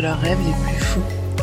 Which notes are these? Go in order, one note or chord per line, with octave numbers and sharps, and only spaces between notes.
F1 G3 C#4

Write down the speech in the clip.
leurs rêves les plus fous.